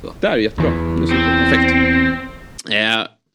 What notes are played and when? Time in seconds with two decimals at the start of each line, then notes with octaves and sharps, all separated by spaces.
0.58 E2 E3
1.11 C4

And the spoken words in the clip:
Där är jättebra. Nu sitter de perfekt. Eh,